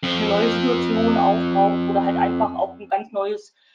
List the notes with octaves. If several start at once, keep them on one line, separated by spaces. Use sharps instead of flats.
F2 F3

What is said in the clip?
eine neue Situation auftaucht oder halt einfach auch ein ganz neues